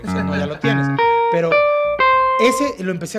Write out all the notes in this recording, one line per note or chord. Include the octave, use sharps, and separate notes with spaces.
F#2
C#3
A#4
D5
C5